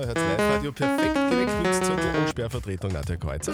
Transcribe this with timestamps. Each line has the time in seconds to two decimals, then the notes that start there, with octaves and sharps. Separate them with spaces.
0.16 E3
0.39 G#3
0.82 C#4
0.98 D#4
1.15 C#4
1.31 B3
1.47 G#3
1.64 F#3
1.81 F#3
1.98 E3
2.14 D#3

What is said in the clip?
Ihr hört Live-Radio perfekt geweckt mit Zettel und Sperrvertretung Nadja Kreuzer.